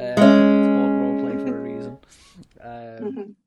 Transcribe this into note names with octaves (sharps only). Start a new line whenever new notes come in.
G#3 C#4